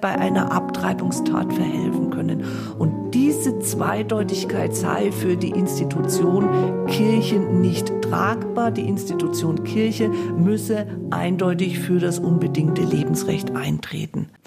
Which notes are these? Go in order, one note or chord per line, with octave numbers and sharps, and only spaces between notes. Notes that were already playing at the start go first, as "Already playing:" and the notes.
F#3 C#4
B2
B2
F#3
F#3
B2
B2 C#4
D#4
F#3
D#4
F#3
B2 D#4
B2
E4
F#3
E3 C4
A2
G3
A2
E3
A2
G3 D4
A2
G4
E3
A2 A4
G3
A2
F#3 G#4
A2
A2
F#3 G4
F#3 G4
A#4
A2 A4
A2
F#3
F#3
A2
A2
F#3
F#3 G#4
C#3
C#3
F#3 F#4
G4
F#3 F#4
C#3
C#3 F#4
F#3
A#4
F#3
C#3 A#4
C#3
F#3
G3 A4
A#2
A#2
G3 A4
G3
A#2
A#2 A4
G3
G#4
G3
A#2 G4
A#2
G3
E3 F4
A2
G3
A2
E3
A2
G3 F4
A2
E3
A2
G3
A2
F3
C#3
C#3
F3
F3
C#3
C#3
F3
F3
C#3 F#4
C#3
F3
G3 F#4
B2
G4
B2
G3
G3
B2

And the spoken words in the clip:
bei einer Abtreibungstat verhelfen können. Und diese Zweideutigkeit sei für die Institution Kirche nicht tragbar. Die Institution Kirche müsse eindeutig für das unbedingte Lebensrecht eintreten.